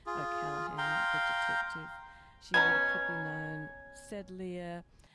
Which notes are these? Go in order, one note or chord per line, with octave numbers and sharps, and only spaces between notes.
F4 G#4
F5 G5 A#5 C6
B2 C#4 A#5 G#6